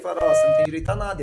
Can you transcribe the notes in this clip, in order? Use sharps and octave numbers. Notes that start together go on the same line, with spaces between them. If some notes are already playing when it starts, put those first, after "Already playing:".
D#5